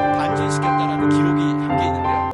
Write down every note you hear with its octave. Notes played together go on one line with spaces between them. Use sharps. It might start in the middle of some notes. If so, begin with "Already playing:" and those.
Already playing: G2 D3 C5 D5 G5
G2 D3
G5 C6
G2 D3
F2 C3 F5 A5
A5
G5 C6